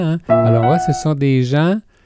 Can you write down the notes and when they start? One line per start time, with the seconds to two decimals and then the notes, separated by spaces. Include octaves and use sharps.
0.29 A#2 E5
0.63 F#5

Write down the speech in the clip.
Hein? Alors, ouais, ce sont des gens